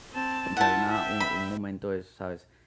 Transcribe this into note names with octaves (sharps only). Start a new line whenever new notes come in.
C4 A5
E4 F4 F#5 A5
E5 G5
B5